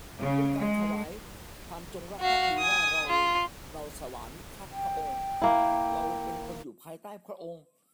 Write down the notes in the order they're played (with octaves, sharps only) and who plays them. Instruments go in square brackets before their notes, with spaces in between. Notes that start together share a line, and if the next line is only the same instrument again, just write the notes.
[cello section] C#3
G#3
[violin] F#4 F5
G#5 D#6
F4
[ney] G5
[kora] A#3 E4